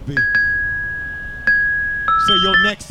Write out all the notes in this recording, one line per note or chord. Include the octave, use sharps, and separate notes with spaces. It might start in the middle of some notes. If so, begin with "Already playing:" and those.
G#6
G#6
G#6
E6
G7
A6